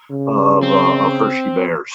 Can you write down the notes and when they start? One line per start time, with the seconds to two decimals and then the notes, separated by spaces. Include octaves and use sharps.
0.11 C#3
0.63 C4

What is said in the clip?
of, uh, of Hershey Bears.